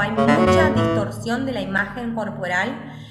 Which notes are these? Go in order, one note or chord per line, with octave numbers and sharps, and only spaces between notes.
C#3 A3
D3
F#3 A3
F#2 F#3
A3
A2 E3
A2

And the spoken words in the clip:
Hay mucha distorsión de la imagen corporal.